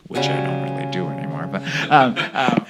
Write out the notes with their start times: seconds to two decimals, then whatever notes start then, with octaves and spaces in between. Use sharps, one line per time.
0.15 C#3 G3 F#4 G#5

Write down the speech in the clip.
which I don't really do anymore. But um, um,